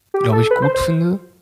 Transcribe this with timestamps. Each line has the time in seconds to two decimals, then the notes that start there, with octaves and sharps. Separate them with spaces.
0.14 G4
0.33 A4
0.51 B4
0.62 C5
0.74 C5